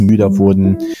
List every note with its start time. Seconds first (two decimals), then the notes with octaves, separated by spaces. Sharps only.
0.19 G3
0.65 E4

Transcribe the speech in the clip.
müder wurden,